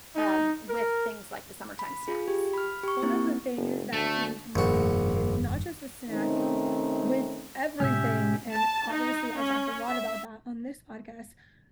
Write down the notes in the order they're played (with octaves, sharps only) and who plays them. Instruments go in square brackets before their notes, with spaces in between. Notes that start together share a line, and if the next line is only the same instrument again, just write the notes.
[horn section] D#4
A#4
[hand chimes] B5
F4 G#4
G4
B5 F6
G4 C#6
A#3 C4 E4
[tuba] F#1
[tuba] D2 [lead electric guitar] A3
[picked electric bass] F1 G2 D#3 [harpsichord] A#1 F#4
[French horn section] C3 D#3 A3 C4 C#4 D#4
[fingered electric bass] A2 C3 G#3 [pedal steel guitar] C#4 G4 E5
[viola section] A5
D#4
C#4
E5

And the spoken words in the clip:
um, with things like the summertime snacks. One of the things that came to mind is not just with snacking with everything and obviously i talk a lot about that on this podcast